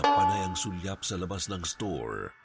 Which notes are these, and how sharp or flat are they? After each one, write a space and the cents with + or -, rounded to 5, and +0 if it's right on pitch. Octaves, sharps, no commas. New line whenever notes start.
D4 -35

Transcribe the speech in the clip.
panay ang sulyap sa labas ng store